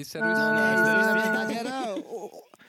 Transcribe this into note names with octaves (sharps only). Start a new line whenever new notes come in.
A3 F#6